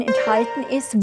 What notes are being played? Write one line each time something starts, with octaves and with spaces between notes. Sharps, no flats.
C5
D5
A#4
A#5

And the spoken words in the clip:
enthalten ist,